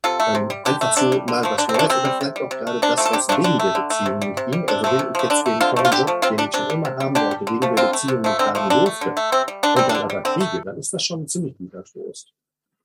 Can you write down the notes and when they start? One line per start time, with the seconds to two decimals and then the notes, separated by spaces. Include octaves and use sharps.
0.04 C3 F4 A4
0.20 A3
0.35 C3
0.50 G3
0.65 D3 D4 G4
0.81 A3
0.97 C3 D4
1.12 G3
1.28 D3
1.43 F3 A3
1.58 D3 D4
1.69 C4
1.74 F3 A3 D4
1.90 C3 C4
2.05 G3
2.21 C3
2.36 G3
2.51 C3
2.67 A3
2.82 C3 D4
2.98 F3 A3
3.05 A4
3.13 C3 D4 G4
3.29 F3 D4
3.32 A3
3.44 D3 D4
3.59 A3
3.75 D3
3.90 A3
4.06 C3
4.22 G3
4.37 C3
4.53 G3
4.68 C3 D4
4.84 F3 A3
4.99 C3
5.15 F3 A3
5.30 D3 D4
5.46 A3
5.61 D3 C4 F4
5.76 F3 A3
5.85 F4
5.92 D3 D4 G4
6.07 F3 A3
6.22 C3 C4 F4
6.38 G3 D4
6.54 C3 D4
6.70 G3
6.85 C3
7.00 G3
7.15 D3 D4 G4
7.31 G3
7.47 D3
7.62 F3 A3
7.77 D3 C4 F4
7.93 A3
8.08 C3
8.24 F3 A3
8.39 D3 C4
8.55 F3 A3
8.70 D3 D4
8.86 A3
9.01 D3
9.17 A3
9.32 C3 C4
9.48 G3
9.63 D3 D4
9.76 G3 C4
9.89 D4
9.95 D3
10.10 G3
10.25 D3 C4
10.40 A3